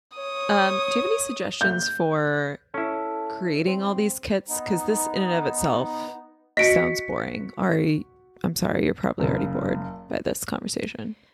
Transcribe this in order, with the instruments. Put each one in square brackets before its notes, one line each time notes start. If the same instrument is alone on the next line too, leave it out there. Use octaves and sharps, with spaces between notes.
[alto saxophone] C#5 [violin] D#6
[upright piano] G6
[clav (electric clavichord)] C#4 E4 [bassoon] A4
[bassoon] C4
[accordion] B3 D#4
[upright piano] F#4 [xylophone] D#5 D7 [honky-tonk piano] B6 C#7
[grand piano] F#1 C#3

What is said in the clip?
Um, do you have any suggestions for creating all these kits? Because this, in and of itself, sounds boring. Ari, I'm sorry, you're probably already bored by this conversation.